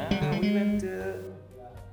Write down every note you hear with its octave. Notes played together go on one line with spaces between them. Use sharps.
G3
D3
G3
G#3